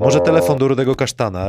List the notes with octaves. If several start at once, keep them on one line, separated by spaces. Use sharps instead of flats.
F2